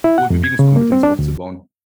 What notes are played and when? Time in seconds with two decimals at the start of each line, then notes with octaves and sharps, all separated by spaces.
0.04 E4
0.18 F#5
0.30 F2
0.44 G#6
0.59 C#3
0.76 A#3
0.92 C4
1.03 D4
1.19 D2